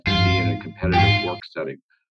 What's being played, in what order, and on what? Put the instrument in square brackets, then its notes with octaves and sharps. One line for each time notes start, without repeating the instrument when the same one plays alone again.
[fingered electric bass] G2 [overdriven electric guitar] F4
[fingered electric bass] F2
G2
G#2
F2
[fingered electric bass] G2 [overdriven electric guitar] G4
[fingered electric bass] G#2 [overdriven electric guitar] F4